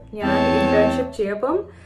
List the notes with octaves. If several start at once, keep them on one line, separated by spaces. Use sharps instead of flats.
E2 C4 C#5 A5